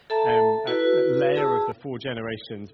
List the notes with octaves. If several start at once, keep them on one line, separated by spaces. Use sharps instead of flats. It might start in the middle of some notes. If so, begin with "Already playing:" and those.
A4 E5 A5 A#5
E4 F#4 B4
G#4 A5 E6